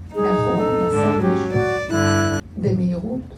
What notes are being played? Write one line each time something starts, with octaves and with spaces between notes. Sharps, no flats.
D#4 G#4
A4
G#2 D3 D4
F#3 C#4 G4
F#4 D5
G2 D3 E4 F#6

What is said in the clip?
מאחוריו נסע מישהו במהירות